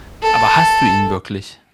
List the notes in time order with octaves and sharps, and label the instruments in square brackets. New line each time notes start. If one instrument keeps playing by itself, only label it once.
[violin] A4